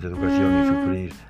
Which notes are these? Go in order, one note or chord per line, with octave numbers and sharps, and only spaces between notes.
C#4